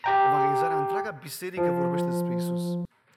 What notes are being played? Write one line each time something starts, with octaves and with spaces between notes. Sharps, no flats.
G4 G5 A#5
F3